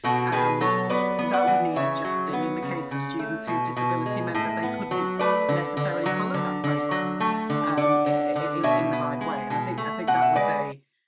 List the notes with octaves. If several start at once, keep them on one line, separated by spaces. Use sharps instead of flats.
B2 F#4 A4
B2 G#4 B4
F#3 A4 C#5
B3 B4 D5
B3
D5 F#5
E3
C#3 C#5 E5
F#3
B3
C#3
C#3
A3
B2
B2
G#3
A2
B3
F#3
A3 B4 D5
D3
D3
F#3
D3
D3
F#3
A3
D3
D3 D5 F#5
D3
D3
B2 C#5 E5
B3
G#3
B2
A3
B2 F#5
E5
G#3 B4 D5